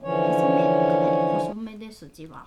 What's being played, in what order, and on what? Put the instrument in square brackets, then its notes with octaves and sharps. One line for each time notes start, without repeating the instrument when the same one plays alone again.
[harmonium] D3 E3 F3 C#4 C#5